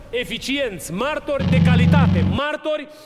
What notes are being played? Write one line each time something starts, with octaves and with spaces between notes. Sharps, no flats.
C#2 F#2 E3